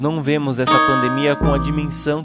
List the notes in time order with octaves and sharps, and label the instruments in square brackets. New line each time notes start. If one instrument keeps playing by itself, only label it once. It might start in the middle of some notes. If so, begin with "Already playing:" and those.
[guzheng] D#4 C#5
[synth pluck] A#1 E3 D6